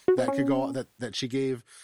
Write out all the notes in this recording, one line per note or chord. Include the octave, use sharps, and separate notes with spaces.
F#4
C4
C#4